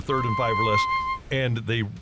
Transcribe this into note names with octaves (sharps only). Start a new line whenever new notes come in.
C6